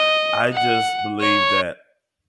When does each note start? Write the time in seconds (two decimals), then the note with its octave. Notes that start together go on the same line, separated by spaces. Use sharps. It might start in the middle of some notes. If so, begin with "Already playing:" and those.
Already playing: D#5
0.53 F#5
1.21 C#5